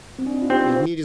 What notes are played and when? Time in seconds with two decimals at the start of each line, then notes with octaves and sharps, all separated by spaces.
0.19 C4
0.26 D4
0.34 D#4
0.42 F4
0.50 C4 G4